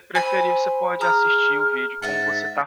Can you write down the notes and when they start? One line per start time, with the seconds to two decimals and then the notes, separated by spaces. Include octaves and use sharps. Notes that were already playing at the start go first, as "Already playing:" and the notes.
0.15 C5 G#5 B5 E6
1.01 G#4 A#5 D#6 F6
2.02 G#2 D#5 E5 F#5 A6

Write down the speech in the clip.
preferir, você pode assistir o vídeo como você está